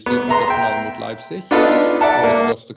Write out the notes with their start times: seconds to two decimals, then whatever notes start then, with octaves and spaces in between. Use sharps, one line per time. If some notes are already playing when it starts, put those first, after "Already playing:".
0.06 B3
0.29 E5 A#5 C6
0.48 E5 G5
1.51 B3 D4 D#4 F4 A4 B4
2.01 D5 E5 F#5 A5
2.23 A#3